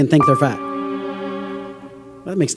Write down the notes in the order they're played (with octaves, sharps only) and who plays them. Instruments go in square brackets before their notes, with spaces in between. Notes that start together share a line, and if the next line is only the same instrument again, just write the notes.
[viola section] G3 C#4 [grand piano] D6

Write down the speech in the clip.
and think they're fat. Well, that makes